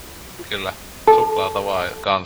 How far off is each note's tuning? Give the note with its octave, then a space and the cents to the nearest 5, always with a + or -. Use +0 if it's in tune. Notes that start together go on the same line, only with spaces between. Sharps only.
A4 +0 A5 -15